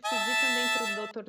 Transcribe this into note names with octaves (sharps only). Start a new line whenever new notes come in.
E5 A5